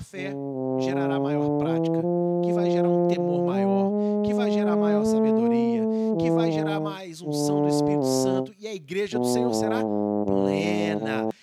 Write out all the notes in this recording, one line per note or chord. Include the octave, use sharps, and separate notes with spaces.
C#3
C3
C#3
D3
E3
F3
F3
G3
G#3
A3
A#3
A3
E3
D#3
D3
C3
B2
A2
G#2
G2
G#2
A2